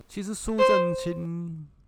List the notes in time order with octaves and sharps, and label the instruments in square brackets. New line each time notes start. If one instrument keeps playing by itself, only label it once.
[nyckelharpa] C5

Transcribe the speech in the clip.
其实苏正清。